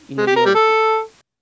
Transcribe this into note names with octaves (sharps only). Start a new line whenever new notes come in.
G#3
G4
A#4
G3
A4